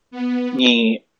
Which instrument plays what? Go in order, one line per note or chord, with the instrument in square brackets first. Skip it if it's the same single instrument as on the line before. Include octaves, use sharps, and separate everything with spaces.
[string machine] B3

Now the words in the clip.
你